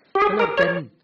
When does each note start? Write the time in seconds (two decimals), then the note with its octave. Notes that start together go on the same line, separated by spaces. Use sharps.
0.15 G4
0.22 G#4
0.39 A#4
0.58 C#5